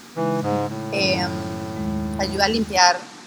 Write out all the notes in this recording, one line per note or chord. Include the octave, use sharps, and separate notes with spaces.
C#3 E3 G#3 D#4
G#2
A2
F#2 D#3 F#3 C#4
D#2 D#3 G#3